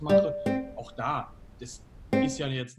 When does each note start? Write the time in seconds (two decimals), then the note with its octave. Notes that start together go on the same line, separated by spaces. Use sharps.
0.09 G3
0.46 C4
2.13 C4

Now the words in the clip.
mache. Auch da, das ist ja jetzt